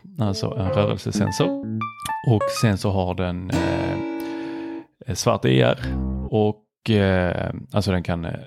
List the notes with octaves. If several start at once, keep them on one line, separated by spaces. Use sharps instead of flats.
A3
D2 C5
G#2
A5
C#4
A2
D6
A5
C#5
D#6
C#4 D4 E4 A#4
C2